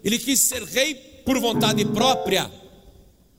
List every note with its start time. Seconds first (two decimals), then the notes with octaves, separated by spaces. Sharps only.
0.52 E7
1.26 C#4
1.53 B2 D3 G#3 A3
2.00 A4 C5 F5 F#5
2.25 F#3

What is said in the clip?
Ele quis ser rei por vontade própria.